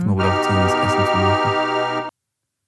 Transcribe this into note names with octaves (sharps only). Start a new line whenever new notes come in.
B2 D#4 G4 F6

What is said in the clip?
Knoblauchzehen ins Essen zu machen.